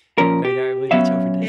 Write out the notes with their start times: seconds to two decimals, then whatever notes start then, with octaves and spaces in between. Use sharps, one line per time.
0.18 A#2 F3 C#4 A#4
0.45 G4
0.91 F#3 B3 C#4 E5 F5